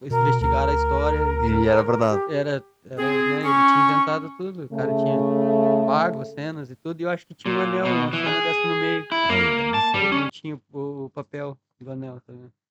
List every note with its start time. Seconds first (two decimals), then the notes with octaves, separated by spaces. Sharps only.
0.11 B2 A#4
0.41 D2 A#4
2.09 G4
2.98 C4 G#4
3.44 C#4 C#6
4.72 C#3 A3
7.46 A#2
7.85 B2
8.13 E3
8.26 G#4
9.12 E4
9.30 A#3
9.74 A5
9.94 G3
10.12 C#4